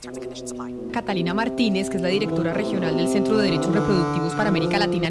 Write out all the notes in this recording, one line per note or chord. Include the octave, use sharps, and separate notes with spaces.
B2
C3
B2
A2
B2
C3
D3
E3
E3
C3
A2
B2
C3
C3
D3
E3
D3
D3
E3
F3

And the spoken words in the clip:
Terms and conditions apply. Catalina Martínez, que es la directora regional del Centro de Derechos Reproductivos para América Latina,